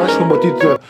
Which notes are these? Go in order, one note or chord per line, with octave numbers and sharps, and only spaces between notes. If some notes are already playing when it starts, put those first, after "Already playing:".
Already playing: G#2 E3 G#3 C#4
A#4
B2 A#3 E4 B4
C#5